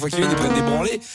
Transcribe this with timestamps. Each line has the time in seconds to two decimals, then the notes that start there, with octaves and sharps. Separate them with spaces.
0.13 F3
0.22 D3
0.31 D#3
0.41 B3
0.50 A#3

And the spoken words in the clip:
fois qu'ils viennent, ils prennent des branlées.